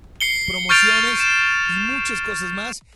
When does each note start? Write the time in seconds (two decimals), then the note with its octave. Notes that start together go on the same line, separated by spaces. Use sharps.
0.20 C7 C#7 G7
0.69 C#6 F6 G6 A6 D7 F7
1.20 C7 E7